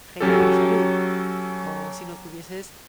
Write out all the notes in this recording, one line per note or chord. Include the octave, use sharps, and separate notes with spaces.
F#3 C#4 G4 A4